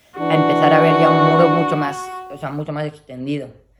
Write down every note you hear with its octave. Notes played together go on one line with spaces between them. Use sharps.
E3 D4 F#4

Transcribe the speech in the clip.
a empezar a ver ya un muro mucho más, o sea, mucho más extendido